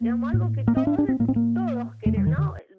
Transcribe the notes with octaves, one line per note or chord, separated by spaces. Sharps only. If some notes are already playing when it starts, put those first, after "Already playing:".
Already playing: F2 A#3
A2
A#3
C4
D4
D4
C4
A2 A#3
C4
A#3
F2 C3 A3
G3
D#3
D3